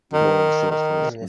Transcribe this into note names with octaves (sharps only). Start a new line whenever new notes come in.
D#3
D#3